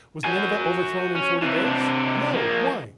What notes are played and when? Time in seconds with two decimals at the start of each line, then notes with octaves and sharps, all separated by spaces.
0.24 F#4 G#5
1.15 C#4
1.42 C3 E3
1.64 C3 D4
2.33 F3 A#3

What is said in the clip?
Was Nineveh overthrown in 40 days? No. Why?